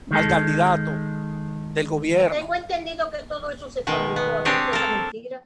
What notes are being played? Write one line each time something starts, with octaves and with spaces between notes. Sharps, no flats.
D#3 G#3 A4
B2 D#3 G#3
B3
C4 D4 G4 G#4 C#5
A4 A#4